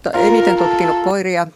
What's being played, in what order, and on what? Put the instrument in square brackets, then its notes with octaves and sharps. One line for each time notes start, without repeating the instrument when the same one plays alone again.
[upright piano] F4 [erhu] A#4
[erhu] A4